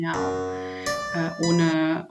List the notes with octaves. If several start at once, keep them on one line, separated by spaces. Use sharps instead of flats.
F#2
D5
B5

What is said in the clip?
Jahr auch äh, ohne